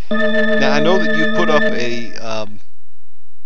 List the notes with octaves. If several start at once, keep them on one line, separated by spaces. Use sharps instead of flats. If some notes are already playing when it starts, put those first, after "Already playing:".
A3 D#5 A6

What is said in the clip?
now I know that you put up a um,